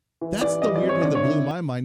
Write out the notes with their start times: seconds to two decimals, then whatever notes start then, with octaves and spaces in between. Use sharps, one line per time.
0.21 E3
0.41 E3 D5
0.62 G3 D#5
0.76 D5
0.82 C4
0.89 C#5
1.02 D3 D5
1.15 C#5
1.23 E4